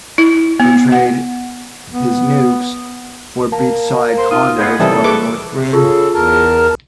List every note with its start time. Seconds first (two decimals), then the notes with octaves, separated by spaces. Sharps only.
0.18 E4
0.60 B3
0.92 F#5
1.92 B3
3.52 A#3 A5
4.18 C5
4.31 D#4 F4 D#6 D#7
4.58 G#3 B3 G6 G#6 C7
4.80 D#2 C3 E3 G3 A4 E5 D#6
5.04 G#4 A#4 B4 C#6 D6
5.73 C#3 F4 G#4 A4
6.14 E2 A#4 A5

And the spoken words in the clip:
and trade his nukes for beachside condos on the North Korean